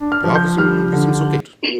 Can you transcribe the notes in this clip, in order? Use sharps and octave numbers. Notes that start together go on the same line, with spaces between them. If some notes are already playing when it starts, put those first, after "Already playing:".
Already playing: D4
F6
F3
G6
G3 F6
D3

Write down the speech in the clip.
ja, wie es ihm, es ihm so geht.